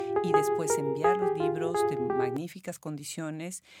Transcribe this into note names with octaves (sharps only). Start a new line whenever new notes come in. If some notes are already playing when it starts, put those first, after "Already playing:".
Already playing: F4 G4
G#4
G#4
A#4
G#4
G4
F4
G#4
G4